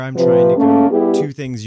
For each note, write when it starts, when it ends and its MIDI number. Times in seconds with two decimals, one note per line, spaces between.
0.16 0.52 48
0.16 0.52 53
0.16 0.52 71
0.57 0.90 49
0.57 0.90 57
0.57 0.90 58
0.57 0.90 61
0.90 1.20 55
0.90 1.20 59
0.90 1.20 64
0.90 1.20 67
0.90 1.20 68